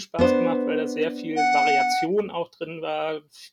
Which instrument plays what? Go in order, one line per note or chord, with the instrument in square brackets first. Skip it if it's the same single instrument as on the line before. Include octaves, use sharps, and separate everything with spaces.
[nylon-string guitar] B3 D4 C5
[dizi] F#5